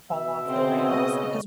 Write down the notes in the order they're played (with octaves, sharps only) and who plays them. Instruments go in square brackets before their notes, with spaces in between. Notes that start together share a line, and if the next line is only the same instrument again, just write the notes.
[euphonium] B2 [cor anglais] E5
[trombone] C#3 [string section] C4
[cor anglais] F#4 [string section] D#5